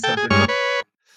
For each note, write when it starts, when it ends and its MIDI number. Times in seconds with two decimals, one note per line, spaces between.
0.04 0.15 69
0.04 0.15 79
0.17 0.25 68
0.30 0.45 43
0.30 0.45 56
0.30 0.45 73
0.30 0.45 85
0.30 0.45 89
0.48 0.80 71
0.48 0.80 73